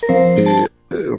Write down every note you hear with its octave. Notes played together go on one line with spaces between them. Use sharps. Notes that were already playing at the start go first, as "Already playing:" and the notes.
A#4
F3 C4 C5
A5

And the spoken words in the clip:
eh,